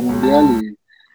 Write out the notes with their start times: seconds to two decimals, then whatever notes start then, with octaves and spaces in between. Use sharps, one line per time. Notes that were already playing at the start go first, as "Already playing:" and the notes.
Already playing: F#3
0.09 C#2
0.23 A5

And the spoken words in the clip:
mundial y,